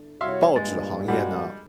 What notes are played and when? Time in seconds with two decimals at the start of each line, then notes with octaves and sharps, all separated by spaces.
0.21 C2 F#4 C#5 E5 F5 C6
0.56 G2 A#2 G#3 A6
1.08 G3 G#3 F#4 F#5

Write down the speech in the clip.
报纸行业呢，